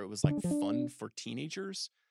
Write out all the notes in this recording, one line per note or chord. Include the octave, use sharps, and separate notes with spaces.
D3
D4
G#3
F3
D4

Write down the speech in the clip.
it was like fun for teenagers.